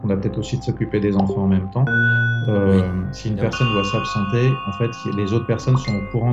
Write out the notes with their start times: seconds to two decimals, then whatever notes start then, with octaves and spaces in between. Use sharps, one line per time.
1.87 A#2 F#6
3.53 C#6 D#6 F#6 D#7 F7 G7